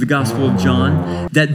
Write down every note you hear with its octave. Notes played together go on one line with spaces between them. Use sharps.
A2
A#2
G#2
G2
F#2
F2